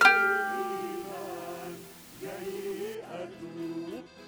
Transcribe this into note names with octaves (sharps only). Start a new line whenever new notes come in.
G4 F6